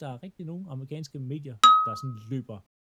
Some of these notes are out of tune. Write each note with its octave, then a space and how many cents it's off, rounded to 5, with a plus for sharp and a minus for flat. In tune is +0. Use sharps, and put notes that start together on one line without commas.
D#6 +35